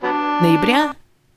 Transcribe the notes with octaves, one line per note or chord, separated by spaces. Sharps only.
F#3 B3 D4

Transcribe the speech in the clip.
ноября